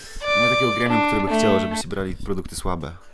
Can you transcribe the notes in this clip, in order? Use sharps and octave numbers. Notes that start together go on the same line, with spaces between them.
D5
D4
A3